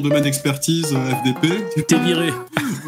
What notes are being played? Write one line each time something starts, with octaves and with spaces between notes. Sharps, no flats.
D5
A#4
D#3
G#5
F3
A#4
B3
F#4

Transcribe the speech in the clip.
domaine d'expertise euh, FDP. T'es viré.